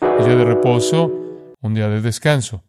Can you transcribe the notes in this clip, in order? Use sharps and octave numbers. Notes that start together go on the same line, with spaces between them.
D#4 F#4 G#4 B4 D5 E5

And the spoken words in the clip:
el día de reposo, un día de descanso.